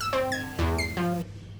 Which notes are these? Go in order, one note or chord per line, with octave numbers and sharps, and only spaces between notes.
E6
C4
G#6
E2
C7
F3